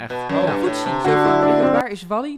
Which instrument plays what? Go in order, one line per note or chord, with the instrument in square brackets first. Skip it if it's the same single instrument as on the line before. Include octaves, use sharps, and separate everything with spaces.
[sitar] B2
F#2
G2
A2
C3
[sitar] D3 [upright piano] F#4
[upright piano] E4
D4
C4